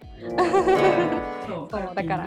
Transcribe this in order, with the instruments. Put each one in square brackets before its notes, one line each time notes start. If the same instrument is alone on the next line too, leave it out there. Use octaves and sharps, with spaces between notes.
[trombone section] A#2 E3 F3
[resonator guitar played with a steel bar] D3 G#3 B3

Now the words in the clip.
うん。そう、そうだから。